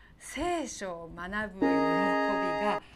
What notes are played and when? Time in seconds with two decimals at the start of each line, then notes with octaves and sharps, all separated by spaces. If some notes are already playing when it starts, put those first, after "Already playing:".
1.62 C#4 G#4 A#4 D#5 A#5